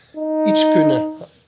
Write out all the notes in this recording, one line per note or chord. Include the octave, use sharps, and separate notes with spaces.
D#4